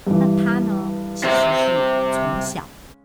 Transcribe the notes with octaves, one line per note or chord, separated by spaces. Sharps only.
G2 E3
C3 C5